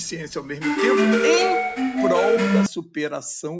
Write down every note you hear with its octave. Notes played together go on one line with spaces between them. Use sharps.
D4
G4
A3
A#4
F#5
C4
E5
A#4
G3